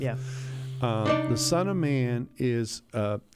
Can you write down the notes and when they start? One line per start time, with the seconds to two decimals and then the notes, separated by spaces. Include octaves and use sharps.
0.03 C3
1.06 D4 D#4 D5